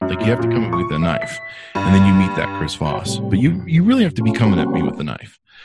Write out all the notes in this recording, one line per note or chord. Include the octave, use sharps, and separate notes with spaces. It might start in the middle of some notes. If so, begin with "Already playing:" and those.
F#2
A#2
C#6
E5
B6
G2
F#4 C#5 G5 B5
A2 C3 G3
F#2
A3 C#4 F4
G3 A#3 C4 C#4 F#4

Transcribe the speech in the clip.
Like you have to come in with a knife and then you meet that Chris Voss. But you you really have to be coming at me with a knife.